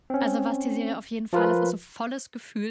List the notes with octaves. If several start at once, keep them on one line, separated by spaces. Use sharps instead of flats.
C4 C#4
F3 F4 A#4 B4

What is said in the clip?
Also was die Serie auf jeden Fall ist, ist so volles Gefühl.